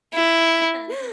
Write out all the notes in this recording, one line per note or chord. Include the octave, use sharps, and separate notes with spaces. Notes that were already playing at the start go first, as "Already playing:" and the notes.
E4